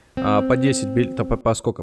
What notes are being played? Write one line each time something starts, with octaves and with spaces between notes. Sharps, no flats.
C4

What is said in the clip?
А по 10 билетов, по, по сколько?